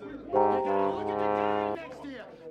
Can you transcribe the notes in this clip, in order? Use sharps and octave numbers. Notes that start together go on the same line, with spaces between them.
G#2 G4 C5 G5 A#5
G2
G#2